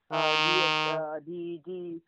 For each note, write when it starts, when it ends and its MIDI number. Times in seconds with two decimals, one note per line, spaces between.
0.13 0.96 51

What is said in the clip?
ဒီဒီဒီဒီ